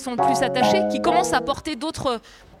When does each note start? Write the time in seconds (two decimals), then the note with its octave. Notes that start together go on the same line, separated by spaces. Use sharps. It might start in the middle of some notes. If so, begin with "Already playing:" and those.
0.18 C#3 F#3 C#4
0.61 G#2 F#5
1.05 E3 A#3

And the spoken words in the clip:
sont le plus attachés, qui commencent à porter d'autres